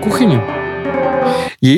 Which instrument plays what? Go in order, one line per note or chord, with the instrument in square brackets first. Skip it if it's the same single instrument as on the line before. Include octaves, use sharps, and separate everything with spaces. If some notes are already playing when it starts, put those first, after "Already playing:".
Already playing: [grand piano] E2 C3
[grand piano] E2 [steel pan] C#4
[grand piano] E2 [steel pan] D4
[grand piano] C3 [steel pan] D4
[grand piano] F3
[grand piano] F1 [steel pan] C#4
[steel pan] C4
[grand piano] F3 [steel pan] C#4
[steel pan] C4
[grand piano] E2 [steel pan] B3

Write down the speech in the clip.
kuchyňu. Je